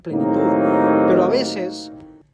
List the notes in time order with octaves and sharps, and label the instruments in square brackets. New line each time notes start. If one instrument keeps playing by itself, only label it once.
[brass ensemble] D#2 A2 F#3 A#3 C4 D#4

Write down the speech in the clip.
plenitud, pero a veces